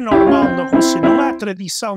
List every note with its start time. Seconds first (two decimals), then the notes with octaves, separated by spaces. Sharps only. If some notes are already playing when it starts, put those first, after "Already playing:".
0.11 E4 G4
0.26 C#4 F4
0.42 C4
0.73 C4 E4
1.03 C4 E4